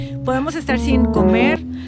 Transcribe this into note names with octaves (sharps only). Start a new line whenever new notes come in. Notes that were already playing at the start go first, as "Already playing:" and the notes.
Already playing: C#4
A#3
A3
F#3
A#3